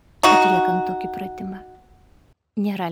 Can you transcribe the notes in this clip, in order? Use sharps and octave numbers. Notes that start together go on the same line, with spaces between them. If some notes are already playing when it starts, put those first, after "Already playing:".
D#4 F#4